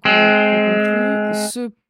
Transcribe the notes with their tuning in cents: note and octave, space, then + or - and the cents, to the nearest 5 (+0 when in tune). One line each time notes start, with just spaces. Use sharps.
G#3 +20 C4 +0